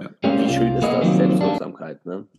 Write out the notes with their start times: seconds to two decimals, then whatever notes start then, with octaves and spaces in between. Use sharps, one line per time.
0.24 G3 G#3 A#3 C4 C#4
0.48 C2 F4
0.82 A#3 B3 G#4 D#5
1.01 D#3 F3 F#3 A#3 C4
1.41 G3 A#3 D4